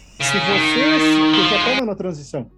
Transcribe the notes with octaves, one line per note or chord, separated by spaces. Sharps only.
C#3
D#3
F3
G#3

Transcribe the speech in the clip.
Se você assi- porque já estava na transição.